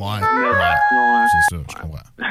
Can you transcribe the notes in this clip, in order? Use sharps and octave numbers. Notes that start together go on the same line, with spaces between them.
A4
B4
D5
C#5
F5
G#5
G#5